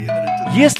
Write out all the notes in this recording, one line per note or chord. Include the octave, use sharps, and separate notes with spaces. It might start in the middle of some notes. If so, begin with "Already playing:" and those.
Already playing: A#2 G#3
E5
F#5
B2 F#3 A#3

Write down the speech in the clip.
Есть